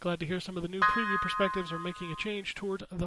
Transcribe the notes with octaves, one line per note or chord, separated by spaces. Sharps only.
C6 D#6 F#6 G#6 A#6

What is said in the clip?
Glad to hear some of the new preview perspectives are making a change toward the